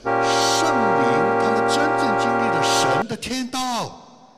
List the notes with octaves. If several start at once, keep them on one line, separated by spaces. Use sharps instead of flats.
A#2 A#3 C#4 G4 A#4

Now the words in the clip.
圣灵，他们真正经历了神的天道。